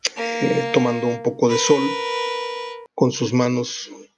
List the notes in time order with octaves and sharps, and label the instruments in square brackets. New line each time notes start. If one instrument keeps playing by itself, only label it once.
[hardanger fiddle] A#3
A#4 B4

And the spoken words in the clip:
eh, tomando un poco de sol con sus manos,